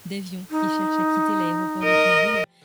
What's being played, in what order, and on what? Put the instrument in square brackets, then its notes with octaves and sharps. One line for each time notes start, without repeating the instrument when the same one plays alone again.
[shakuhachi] D#4
[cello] A#4 D#5